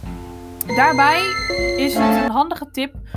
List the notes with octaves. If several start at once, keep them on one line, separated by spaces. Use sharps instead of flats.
B2 B4 A#5 C7
E6 A6
F4 C#5
A3 C#4 D4 C5 F5 A5